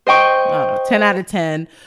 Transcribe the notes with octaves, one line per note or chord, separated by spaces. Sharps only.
C5 D#5 G5 C#6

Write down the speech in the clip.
I don't know, 10 out of 10.